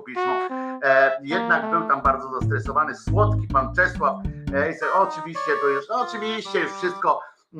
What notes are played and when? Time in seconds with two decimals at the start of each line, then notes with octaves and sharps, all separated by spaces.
0.16 F#4
0.50 C4
0.85 E5
1.31 A#3
1.62 A3
2.05 B3
2.41 A2
2.65 A#3
3.07 G#1
3.50 A#1
3.95 G3
4.25 D3
4.47 F#2
4.82 A#4 D5 D#5
4.98 D#4
5.35 C#5 D5
6.01 F4
6.45 G3 D6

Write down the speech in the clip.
piszą. Jednak był tam bardzo zastresowany, słodki pan Czesław. Oczywiście, to już, no oczywiście, już wszystko